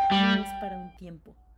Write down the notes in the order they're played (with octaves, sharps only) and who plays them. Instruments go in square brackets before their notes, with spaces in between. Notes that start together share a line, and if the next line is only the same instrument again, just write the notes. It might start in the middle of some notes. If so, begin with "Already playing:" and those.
Already playing: [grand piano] G5
[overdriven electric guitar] G3